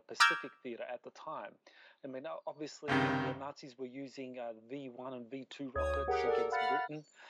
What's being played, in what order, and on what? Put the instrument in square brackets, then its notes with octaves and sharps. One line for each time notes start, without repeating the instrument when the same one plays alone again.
[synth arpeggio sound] A#5 D6 E6 F6 G6 G#6
[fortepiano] C#2 G2 C3 D#3
[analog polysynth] D2 C#5 D#6 G#6
G4 G#4 A#4 F#5
A4 A#4 D5
F5 F#5 B5 F6 A6